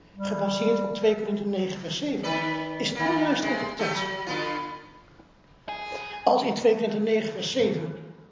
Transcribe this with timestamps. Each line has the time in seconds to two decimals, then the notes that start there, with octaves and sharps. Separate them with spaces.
0.16 G3
2.23 D#3 B4 D5
2.95 D#3 A#3
3.43 C3 G#3
3.79 A3 G4 A4
3.95 F#3
4.27 D3 B3 F4
5.69 G#4